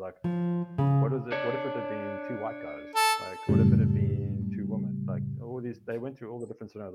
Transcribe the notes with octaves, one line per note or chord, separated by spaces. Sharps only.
F3
C#3
D4 C#5
A4
F#2 A2 C#3 G3